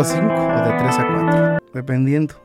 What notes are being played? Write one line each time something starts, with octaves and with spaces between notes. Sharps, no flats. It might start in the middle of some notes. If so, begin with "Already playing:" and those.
Already playing: E3
C4
E3
D4
B3
A4
E3
D4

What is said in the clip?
a 5, o de 3 a 4, dependiendo.